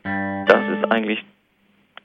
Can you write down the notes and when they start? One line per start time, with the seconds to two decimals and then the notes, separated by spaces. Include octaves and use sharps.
0.05 G2 G3
0.47 G#3 A4 D5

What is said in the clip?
Das ist eigentlich